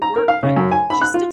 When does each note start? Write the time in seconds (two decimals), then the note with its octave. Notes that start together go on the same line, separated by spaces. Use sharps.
0.02 A#5
0.16 A#4
0.28 F5
0.43 C#3
0.56 F#2
0.71 G#5
0.90 B5
1.01 F#6
1.14 F4